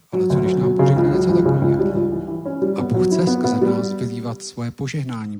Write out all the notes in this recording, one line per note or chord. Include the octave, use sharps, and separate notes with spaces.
F#3
D2
F#3
F#3
C#3
C#2
F#3
C#2
C#3
C#2
G3
C#2
E3
E3
C#4
G3
B3
F#3
E4
B3
B3
G3